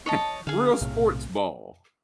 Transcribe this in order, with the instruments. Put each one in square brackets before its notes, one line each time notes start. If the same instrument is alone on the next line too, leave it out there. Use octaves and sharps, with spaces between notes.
[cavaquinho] C#5 D#5 A5
[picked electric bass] D3 [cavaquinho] G#4 F5
[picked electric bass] B1 A2 C3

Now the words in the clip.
Real sports ball.